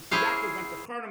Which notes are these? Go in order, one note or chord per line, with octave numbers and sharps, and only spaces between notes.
E4 G#4 C5 C#5 F5